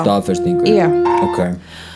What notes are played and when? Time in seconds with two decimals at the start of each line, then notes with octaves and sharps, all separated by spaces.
0.25 F4
1.05 A5 A#5 C6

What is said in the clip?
staðfestingu Já. Ok,